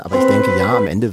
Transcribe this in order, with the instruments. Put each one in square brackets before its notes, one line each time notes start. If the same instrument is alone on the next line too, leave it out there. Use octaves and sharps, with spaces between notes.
[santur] C4 [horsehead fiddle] B4